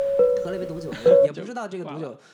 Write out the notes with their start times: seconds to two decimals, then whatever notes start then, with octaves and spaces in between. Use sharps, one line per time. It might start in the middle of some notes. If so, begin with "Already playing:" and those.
Already playing: C#5
0.19 B4
1.06 B4
1.11 C#5